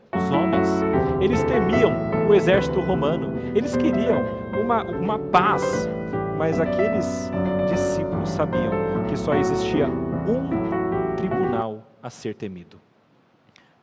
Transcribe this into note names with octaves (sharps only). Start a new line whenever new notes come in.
F#2 F#3 A3 F#4
E4
F#2 F#3 A3 F#4
A4
E1 D2 C3 E3 G4
E1 D2 C3 E3 A4
F#4
B1 A2 E3 E5
B1 A2 E3 A4
D2 C3 E3 A3 B4
D2 C3 E3 A3
E2 B2 G3 B3
D5
E2 B2 G3 B3 C5
C5
E5
D5
B4
B1 A2 G3 C5
B1 A2 G3 C5
F#1 F#2 D3 F#3 A4
F#1 F#2 D3 F#3 G4
G4
B4
C5
A1 A2 G3 B4
A1 A2 G3 G4
F#2 F#3 B3 E5
D5
E5
F#2 F#3 B3
G1 F#2 F#3 D5
D5
D5
G1 F#2 F#3 D5
A1 G2 F#3
A1 G2 F#3 C5
A4
B1 A2 F#3
B1 A2 F#3 F#4
E2 C3 E3 G3 B3
E2 C3 E3 G3 B3
A1 A2 F#3 A3 E4
F#4
A1 A2 F#3 A3 G4
A1 G2 E3 B3 F#4
G4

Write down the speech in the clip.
os homens. Eles temiam o exército romano, eles queriam uma, uma paz, mas aqueles discípulos sabiam que só existia um tribunal a ser temido,